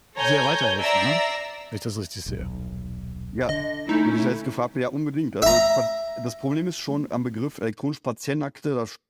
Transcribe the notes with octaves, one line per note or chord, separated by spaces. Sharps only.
A4 C#5 G#5 A#5 G6
D5 E5 A#5 E6 C7
D#1 B1
D3 D#5
A3 C#4 D#4 E4
E5 A#5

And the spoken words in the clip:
sehr weiterhelfen, ne? Wenn ich das richtig sehe. Ja, würde ich da jetzt gefragt ja unbedingt. Also das Problem ist schon am Begriff elektronische Patientenakte, da